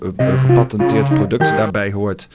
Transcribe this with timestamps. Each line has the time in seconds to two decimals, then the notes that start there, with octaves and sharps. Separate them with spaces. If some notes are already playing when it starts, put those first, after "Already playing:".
0.19 C3 D#5
0.49 F4
0.79 C#3 F4
1.11 D#4
1.40 D#3 G4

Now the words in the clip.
gepatenteerd product daarbij hoort.